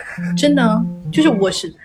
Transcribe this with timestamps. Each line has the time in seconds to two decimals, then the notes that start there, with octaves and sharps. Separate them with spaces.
0.17 F3
0.46 F3
1.05 D#3
1.14 F#3
1.25 F3